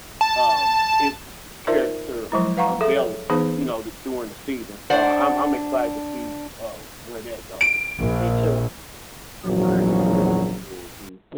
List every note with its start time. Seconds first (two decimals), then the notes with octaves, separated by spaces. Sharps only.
0.21 A5
1.67 D#4 F4 A#4 C5 D5 E5
2.32 F3 F#3 G#3 E4
2.57 B4 F5 F#5 A#5 C#6
2.81 G#4 A4 E5
2.98 C#5
3.30 E3 B3 D#4 G#4 C5
4.90 D4 C5 D5 F#5
7.61 D7
8.01 A#1
9.46 A#1 E2 G#2 C#3 F#3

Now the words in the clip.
um, his character unveil, you know, during the season. So I'm I'm excited to see uh, where that goes. Me too. Mm-hmm.